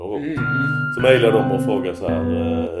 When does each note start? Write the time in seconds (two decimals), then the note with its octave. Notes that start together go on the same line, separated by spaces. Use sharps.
0.37 B2 D3 F6
0.99 B2 D3 F#6
1.25 C4
2.08 F#2 B3